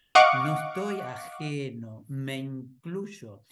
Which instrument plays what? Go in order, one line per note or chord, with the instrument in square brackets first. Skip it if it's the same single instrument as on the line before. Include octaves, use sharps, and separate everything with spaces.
[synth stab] D#5 F5 F#5 C#6 D6